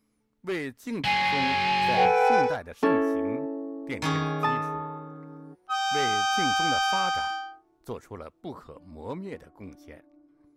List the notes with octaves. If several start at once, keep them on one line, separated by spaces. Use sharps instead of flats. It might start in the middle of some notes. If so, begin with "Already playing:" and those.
F#3 G#4 G#5
A4 B4 F#5 G5
C#4 E4 A4
D#3 C#4 G#4
A5 D#6
G5 D#6